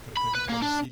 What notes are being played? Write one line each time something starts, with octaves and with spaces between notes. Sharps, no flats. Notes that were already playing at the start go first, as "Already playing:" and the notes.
B5
B4
A#3
D4